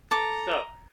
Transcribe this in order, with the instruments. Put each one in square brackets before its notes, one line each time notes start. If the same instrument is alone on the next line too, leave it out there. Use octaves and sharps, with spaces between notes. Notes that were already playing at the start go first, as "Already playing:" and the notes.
[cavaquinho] A4 D6 [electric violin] A#5